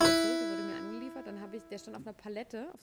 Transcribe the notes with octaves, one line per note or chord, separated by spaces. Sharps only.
E4 B4